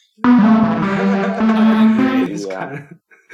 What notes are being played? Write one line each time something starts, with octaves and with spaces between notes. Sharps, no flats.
B3
G3
A3
E3
G3
A3
C4